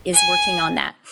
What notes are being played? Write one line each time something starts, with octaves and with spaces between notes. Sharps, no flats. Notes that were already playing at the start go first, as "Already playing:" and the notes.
G#5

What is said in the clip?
is working on that.